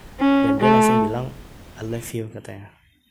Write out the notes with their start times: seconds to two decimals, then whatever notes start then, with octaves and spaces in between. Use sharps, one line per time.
0.20 C#4
0.61 A3